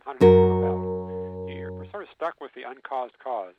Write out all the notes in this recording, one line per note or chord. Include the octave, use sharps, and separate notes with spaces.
F#2 F#4 A#4